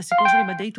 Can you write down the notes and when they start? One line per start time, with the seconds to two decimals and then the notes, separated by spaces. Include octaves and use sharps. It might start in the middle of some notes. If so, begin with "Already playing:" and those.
0.12 F5
0.18 C6
0.25 G5